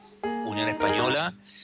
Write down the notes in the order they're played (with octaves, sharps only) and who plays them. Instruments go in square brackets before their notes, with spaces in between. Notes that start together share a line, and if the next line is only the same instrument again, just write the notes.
[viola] A#3 [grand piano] G#4
[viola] D#4
[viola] D#4 [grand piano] A#4
[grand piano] G#4
F#4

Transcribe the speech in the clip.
Unión Española,